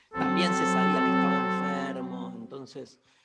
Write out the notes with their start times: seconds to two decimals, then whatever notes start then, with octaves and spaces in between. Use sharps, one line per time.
0.14 F#3 C4 A4